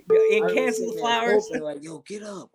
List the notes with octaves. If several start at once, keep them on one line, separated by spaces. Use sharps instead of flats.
A4